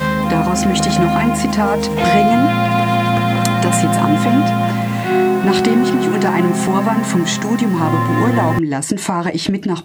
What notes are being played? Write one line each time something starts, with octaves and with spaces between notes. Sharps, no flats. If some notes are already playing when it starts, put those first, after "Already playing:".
Already playing: D#2 D#3 G#3 C4 C5
F4
A#4
F4
A#2 F3 G#3 C4
F4
C3 F3 G#3 C4 F#4
F#4
A#2 F#3 C4 F4
F4